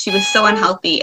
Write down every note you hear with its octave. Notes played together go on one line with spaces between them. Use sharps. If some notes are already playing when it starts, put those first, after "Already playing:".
G#5
A4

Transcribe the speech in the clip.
She was so unhealthy.